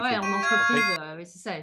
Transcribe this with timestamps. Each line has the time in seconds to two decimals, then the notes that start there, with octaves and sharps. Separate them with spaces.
0.22 G4 C#6 D#7
0.43 F5 G#6
0.77 F5 C7 D#7